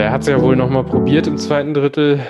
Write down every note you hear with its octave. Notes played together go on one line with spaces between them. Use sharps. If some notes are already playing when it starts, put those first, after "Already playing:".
Already playing: D#2 D#3 A3
D#2 D#3 F#3 B4
F#2 F#3 A3 A4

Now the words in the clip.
Er hat es ja wohl nochmal probiert im zweiten Drittel.